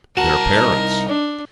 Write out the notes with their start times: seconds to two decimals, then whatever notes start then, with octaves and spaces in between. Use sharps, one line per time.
0.17 C2 F#4 A#4 A5
0.56 D#4
1.08 D4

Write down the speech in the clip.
their parents.